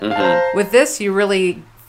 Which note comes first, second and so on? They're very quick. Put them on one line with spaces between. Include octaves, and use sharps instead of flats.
F5 A5 C5 A#5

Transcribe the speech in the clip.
Mm-hmm. With this, you really,